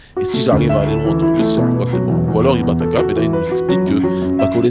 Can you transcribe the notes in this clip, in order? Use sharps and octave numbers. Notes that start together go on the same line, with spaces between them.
F#4
A3
D2
E5
A4
E3
E4
A3
B2
B3
F#3
E2
E2
B3
E2
A4
F#4
E3
B4
F#4
F#3
F#2
F#3
F#2
E5